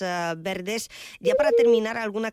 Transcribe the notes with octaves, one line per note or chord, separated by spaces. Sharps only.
B4
C5
D5
D#5
A#4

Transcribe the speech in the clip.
ah, verdes. Ya para terminar, alguna